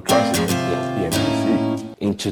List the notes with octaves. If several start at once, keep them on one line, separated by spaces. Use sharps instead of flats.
A3 B3 C4 A#4 D5 F5
F2 A#2 D#3 F3 G#3
D#2 C3 F4 E5
A2 A#3 C#4 D#4 E4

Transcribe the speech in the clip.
transited yeah. from PNDC into